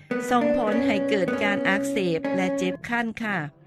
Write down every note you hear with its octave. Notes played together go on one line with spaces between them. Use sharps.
B3
D4
B3
C#4
B3
C#4
C#4